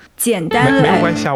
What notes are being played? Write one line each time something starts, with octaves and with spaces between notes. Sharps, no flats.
D#1 B1 A4
A2 D4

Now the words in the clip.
简单没有关系啊。